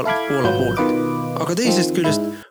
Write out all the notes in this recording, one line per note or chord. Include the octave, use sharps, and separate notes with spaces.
E4 A4 F5 B5 D6 G#6
G#1 F#3 F4 B4 G6
B2 D#3 F4 B4 D#5 D6
D#3 F3 C4
G#2 G#3 E4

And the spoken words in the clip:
Poola poolt. aga teisest küljest